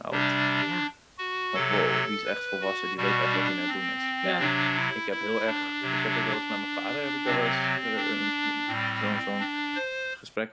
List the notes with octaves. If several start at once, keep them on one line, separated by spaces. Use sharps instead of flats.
C3 G3 D4
F#4
C3 F#3 A4
B4
F#4
B2 G3 F#4
D4
C4
C3 F#3 D4
E4
E4
D4
C3 F#3
C3 F#3 C4
D4
A2 G3 C4
D4
C5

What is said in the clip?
oud. ja, Van wow, die is echt volwassen, die weet echt wat hij aan het doen is. Ja. En ik heb heel erg, ik heb dat wel eens met mijn vader, heb ik daar wel eens eh, zo'n zo'n gesprek